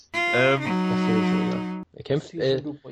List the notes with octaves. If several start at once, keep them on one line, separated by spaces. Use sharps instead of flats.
F4
F#3 D#4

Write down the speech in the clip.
Ähm, Das sowieso, ja. Er kämpft, äh,